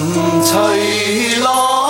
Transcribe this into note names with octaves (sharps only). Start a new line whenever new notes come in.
E4